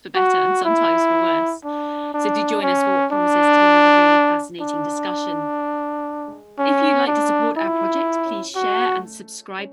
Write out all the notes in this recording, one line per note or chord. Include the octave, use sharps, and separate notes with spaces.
F#4
E4
D4
D4
C#4
D4
D4
C#4
D4
E4
F#4